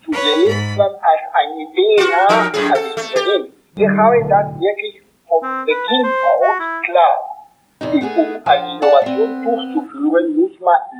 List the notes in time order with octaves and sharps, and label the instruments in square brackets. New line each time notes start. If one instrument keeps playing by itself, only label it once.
[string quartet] B4 C#5
G#2 B5
[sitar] F4 F#4
F3 D#4 A#4
F#2 A2 G#4
A4
A3
G4
[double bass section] D#3 G3 G#3
B1 A2 D3
[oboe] C4
B4
A5
C5
F#4
E4
[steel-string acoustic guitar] E2 C3 D#4
A3 B3 G4 G#4
F3
D5 F#5 A5
B3 C4